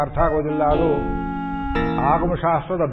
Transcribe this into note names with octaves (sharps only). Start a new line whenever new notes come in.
D#5
C#4
F3 A3
E3 A#3 A#4 E6 A6 A#6